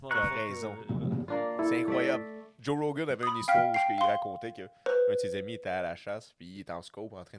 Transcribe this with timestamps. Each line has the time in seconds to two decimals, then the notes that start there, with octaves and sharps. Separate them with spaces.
0.11 A#5 C#6 F#6
1.28 A#3 D4 F4
1.59 E4 A4
1.88 A3 D5 E5
3.23 B5 D#6
3.48 F5 G5 F6 B6
3.74 G5 C7
3.98 F5 C6
4.86 B4 C5